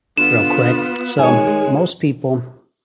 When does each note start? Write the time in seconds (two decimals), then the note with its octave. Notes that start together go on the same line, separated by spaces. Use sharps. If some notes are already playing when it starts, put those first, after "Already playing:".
0.18 D3 B3 F4 E7
1.19 D#3 G#3 C#5 G#5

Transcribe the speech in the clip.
Real quick. So most people,